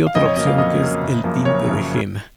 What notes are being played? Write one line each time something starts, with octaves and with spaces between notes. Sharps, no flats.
F5
F2 D#5
C#5
C#3 F#3 A#3 D#5
F5
F2 D#5
C#3 F#3 A#3
F#1
F#2 C#3 F3 A#3
F#1 C#5
F#2 C#3 F3 A#3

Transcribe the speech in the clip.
otra opción que es el tinte de henna.